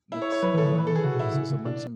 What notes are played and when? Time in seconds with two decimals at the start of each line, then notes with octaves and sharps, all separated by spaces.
0.12 E4
0.22 C#5
0.32 C#5
0.42 F#3 B4
0.53 E3
0.58 A4
0.63 D3
0.72 E3
0.78 B4
0.87 E3 A4
0.95 G#4
1.04 C#3 F#4
1.14 B2
1.19 E4
1.24 A2
1.34 C#3
1.49 C#3
1.65 B2 D4